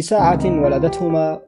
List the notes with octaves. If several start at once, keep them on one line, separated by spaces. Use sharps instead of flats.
C#2 C3 D#3
D#4
F4
G4
G4